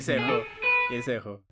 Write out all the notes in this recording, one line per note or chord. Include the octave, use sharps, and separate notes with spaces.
G#4
A4
B4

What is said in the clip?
cejo, y el cejo.